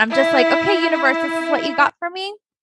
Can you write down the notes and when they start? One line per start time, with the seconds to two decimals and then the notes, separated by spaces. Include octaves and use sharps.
0.10 E4
0.92 E4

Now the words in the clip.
I'm just like, okay, universe, this is what you got for me.